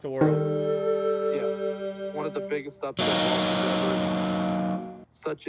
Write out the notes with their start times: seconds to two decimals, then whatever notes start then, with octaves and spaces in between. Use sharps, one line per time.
0.21 D#3 G3 A4
2.99 F#3 A#3 D#4